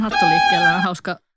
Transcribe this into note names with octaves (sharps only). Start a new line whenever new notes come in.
G5 G#5